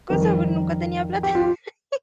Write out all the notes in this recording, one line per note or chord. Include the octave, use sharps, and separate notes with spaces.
F2 D#3 G3 A#4
G4
F4